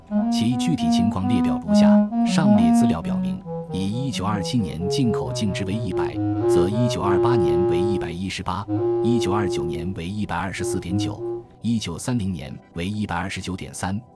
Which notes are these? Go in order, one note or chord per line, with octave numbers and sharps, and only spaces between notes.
G#3
A#3
B3
A#3
B3
G#3
A#3
F#3
G#3
A#3
F#3
E3
D#3
E3
F#3
F#3
E3
D#3
C#3
C#3
B2
B2
B2
A#2
G#2
G#2
A#2
B2
A#2
G#2
A#2
A#2
G#2
A#2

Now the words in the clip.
其具体情况列表如下。上列资料表明，以一九二七年进口净值为一百，则一九二八年为一百一十八一九二九年为一百二十四点九一九三零年为一百二十九点三